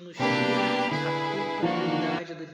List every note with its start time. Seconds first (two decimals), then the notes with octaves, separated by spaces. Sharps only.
0.18 C3 A#3 D4 G4 B4
0.30 C3
0.37 B2
0.91 D3 E4 G#4 B4
1.63 F3 A#3 D4 F#4
1.76 E3
1.87 D#3
2.00 E3